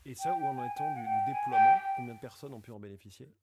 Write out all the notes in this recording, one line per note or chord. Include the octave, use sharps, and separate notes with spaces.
G5
G5
G#5
G5
F#5
G5
G#5
G5